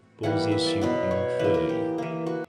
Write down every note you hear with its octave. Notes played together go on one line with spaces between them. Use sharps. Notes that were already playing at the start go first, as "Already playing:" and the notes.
E3 G3 A#3 F#5
E5
D5
B2 F#3 B3
C#5
E3 A#3 B4
A#4
G4
E3 A#3
F#4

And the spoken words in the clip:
posée sur une feuille